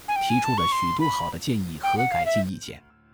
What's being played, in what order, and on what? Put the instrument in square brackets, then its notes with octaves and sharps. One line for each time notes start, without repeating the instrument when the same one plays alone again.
[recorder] G#5
G5
G#5
A5
C#6
C6
B5
G5
F#5
F5
E5